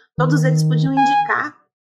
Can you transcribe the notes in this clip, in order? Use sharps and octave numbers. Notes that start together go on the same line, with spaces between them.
D#3
G#5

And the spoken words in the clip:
todos eles podiam indicar